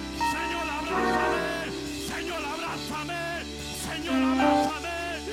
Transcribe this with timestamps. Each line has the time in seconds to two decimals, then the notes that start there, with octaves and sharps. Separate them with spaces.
0.21 A#5 E6
0.91 F3 A#3 D#4 F#4 G4
4.09 C4
4.40 D4 G5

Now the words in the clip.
Señor, abrázame, Señor, abrázame, Señor, abrázame,